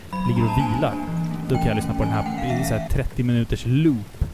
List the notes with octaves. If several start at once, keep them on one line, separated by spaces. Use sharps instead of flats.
F#3 B5
B5
A#3 D4 A#5
A5
F#3 G#5
A#3 D4
E3
A3 C#4
E3 G5
A3 C#4
E3 G#5
G5
A3 C#4 F#5
F5
E3 E5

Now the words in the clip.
ligger och vilar. Då kan jag lyssna på den här i så här 30 minuters loop.